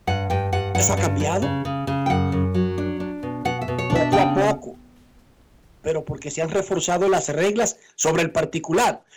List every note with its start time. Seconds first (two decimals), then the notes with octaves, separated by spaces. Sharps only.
0.07 G2 F#5
0.30 G2 G5
0.52 G2 F#5
0.75 G2 F#5
0.97 G2
1.20 G2
1.42 C#3
1.65 C#3
1.87 C#3
2.06 G5
2.10 F#2 F#5
2.32 F#2
2.54 F#3
2.78 D4
3.00 D4
3.23 B2
3.45 B2 F#5
3.61 E5
3.68 B2
3.78 C#5
3.90 D4
3.95 E5
4.12 C#3 G5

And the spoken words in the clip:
Eso ha cambiado. Poco a poco pero porque se han reforzado las reglas sobre el particular.